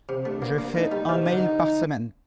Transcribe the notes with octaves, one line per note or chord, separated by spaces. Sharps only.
C3
A3 D4
A#3
A#3
A3 D#4
G3
F3
D3 D#4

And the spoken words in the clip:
je fais un mail par semaine